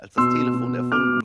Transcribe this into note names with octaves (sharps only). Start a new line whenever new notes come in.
B2 C6 E6
B2
B2 D6 F6